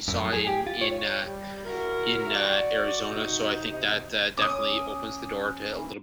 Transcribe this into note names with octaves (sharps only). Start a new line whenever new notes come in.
F#2
G#4
G4
F4
C#5
G3
C#3 E4 F#4 A#4
D5
C3 D#4
C#4 D6 D#6
E3 A#3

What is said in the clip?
saw in in uh, in uh, Arizona. So I think that uh, definitely opens the door to a little